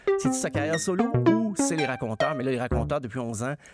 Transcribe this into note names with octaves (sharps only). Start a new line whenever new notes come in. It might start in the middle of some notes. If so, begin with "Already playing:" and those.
G4
C4
G#2
A#6
A#3
B2
E4
C#4
G5
D#5
D2